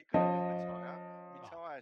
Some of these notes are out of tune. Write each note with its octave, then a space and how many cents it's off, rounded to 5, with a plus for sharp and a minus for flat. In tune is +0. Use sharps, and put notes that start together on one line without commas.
F3 +20 C#4 +0 D#5 +0